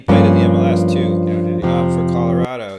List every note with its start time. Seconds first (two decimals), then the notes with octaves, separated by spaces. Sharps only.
0.08 G2 F3 A#3 C#4
1.62 F2 C3 F3